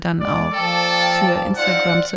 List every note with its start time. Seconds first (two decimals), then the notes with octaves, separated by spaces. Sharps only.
0.20 G#3 D5
0.53 F3 A#3 A4 D5 G5 A5
1.56 C4 D#4 F4 D5 F#5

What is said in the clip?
dann auch für Instagram zu